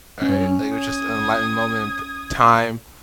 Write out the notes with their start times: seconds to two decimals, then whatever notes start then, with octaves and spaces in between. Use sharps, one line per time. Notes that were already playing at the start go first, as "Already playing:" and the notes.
0.22 C#4
0.77 D#6 G#6